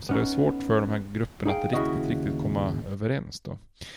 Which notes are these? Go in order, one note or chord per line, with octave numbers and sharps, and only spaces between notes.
B3 C#4 D#4
D#4 G#4 F5 G5
D#2 A#2 C#3 E4 F#4 D#5